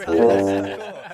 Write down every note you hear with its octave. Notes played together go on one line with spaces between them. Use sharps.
E2
A#2
G2